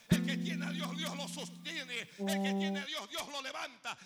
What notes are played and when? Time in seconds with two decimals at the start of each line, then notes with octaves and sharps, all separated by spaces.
0.11 F3 A3 B3
2.20 G3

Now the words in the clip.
El que tiene a Dios, Dios lo sostiene. El que tiene a Dios, Dios lo levanta.